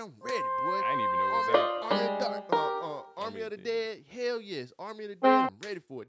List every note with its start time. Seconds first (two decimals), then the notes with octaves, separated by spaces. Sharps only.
0.24 C5
1.54 F4 D5 D#5
1.91 G3 G#3
2.52 G4 A#4
5.23 C4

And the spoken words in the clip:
I'm ready, boy. I didn't even know it was out. Army of Dark, uh, uh, Army, of the Dead. Hell yes, Army of the Dead. I'm ready for it.